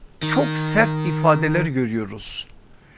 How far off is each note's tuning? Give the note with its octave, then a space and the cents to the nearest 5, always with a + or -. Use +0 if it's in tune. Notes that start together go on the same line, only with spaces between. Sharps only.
D#3 -5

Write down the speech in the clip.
çok sert ifadeler görüyoruz.